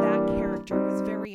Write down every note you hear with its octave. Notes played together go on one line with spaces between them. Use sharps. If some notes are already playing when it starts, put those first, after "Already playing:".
Already playing: E3 G3 A#3 D4 G4
G3 C4 D#4